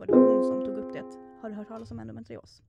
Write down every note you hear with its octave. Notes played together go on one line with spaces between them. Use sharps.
C4 F4 G#4